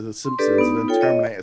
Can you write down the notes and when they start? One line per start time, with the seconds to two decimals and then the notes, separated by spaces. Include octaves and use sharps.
0.25 C6
0.39 D4 G4 A4 B4 D5
0.58 B3 D#4
0.88 F4 A4 C#5 G5
1.01 C#5 D#5